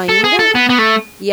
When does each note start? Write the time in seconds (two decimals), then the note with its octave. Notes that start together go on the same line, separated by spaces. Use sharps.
0.09 A4
0.24 G#4
0.39 A4
0.55 B3
0.70 B3
0.79 A3